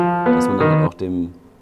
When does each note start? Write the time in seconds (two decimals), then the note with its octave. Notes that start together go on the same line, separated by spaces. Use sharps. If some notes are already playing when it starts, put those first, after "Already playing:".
Already playing: F3
0.26 B3
0.60 D#3